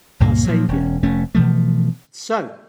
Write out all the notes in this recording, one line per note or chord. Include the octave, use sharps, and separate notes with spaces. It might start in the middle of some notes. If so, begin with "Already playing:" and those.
C#2 G2 A#2 A#3
A#2 F3 F#3
E1 C#4
F1 A3 C#4
B2 E3 F3 A3